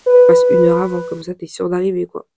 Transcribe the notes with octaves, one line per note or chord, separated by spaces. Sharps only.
B4